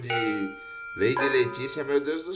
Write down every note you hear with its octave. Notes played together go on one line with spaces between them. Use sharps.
A#4 G5 F6 F#6 D7
A4 C#5 B5 G#6 A6